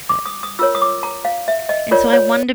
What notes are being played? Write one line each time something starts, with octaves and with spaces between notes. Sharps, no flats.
D6
D#6
D#6
F4 A#4 C#5 E6
D#6
D6
A#5
F5
E5
D#5
F4 A#4 C#5 D5
C#5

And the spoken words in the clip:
of it. And so I wonder,